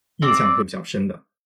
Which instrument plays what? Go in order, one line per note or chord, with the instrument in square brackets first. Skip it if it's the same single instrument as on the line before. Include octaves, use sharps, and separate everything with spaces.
[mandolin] C4 D5